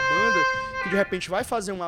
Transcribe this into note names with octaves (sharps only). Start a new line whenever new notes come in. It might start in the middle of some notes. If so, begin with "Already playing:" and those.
Already playing: C5
C5
G4
F4